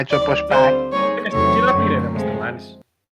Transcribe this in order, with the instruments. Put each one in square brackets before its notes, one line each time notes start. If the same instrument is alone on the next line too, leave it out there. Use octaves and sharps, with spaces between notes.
[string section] D2 C3 D#3 F#3 [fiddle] D5
[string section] D3 G3 C4 F4 [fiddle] C5
[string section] G3 A#3 D#4 G#4 [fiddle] C#5
[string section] E2 C3 D#3 F#3 A3 [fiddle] C#5
[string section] F#2 D3 F#3 A3 C4
C3 F3 G#3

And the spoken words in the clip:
έτσι όπως πάει. Δέκα στη σειρά πήρε, ρε, μας τρελάνεις.